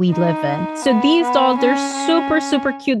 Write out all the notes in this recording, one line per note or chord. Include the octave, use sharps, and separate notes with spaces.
D#4
B3
B3
C#4
C#4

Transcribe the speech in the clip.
we live in. So these dolls, they're super, super cute.